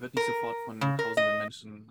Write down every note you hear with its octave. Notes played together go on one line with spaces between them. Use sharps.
A#4
C#3
A#4
D#5